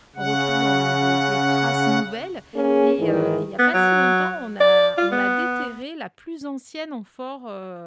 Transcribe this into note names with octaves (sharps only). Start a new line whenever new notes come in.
C#3 F#5
A#3 C#4 G#4
G#2 D#3 E3
B3
F#3
D5
F4
B3